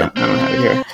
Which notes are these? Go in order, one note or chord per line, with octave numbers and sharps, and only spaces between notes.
C4